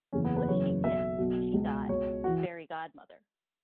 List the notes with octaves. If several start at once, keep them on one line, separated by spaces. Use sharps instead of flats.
F#1 E2 C#3 E3 C#4
B3
B4
F#1 F#2 C#3 E3 C#5
B1 B2 E5
B1 B2
C#2 B2
C#2 B2 C#5
F#4
E3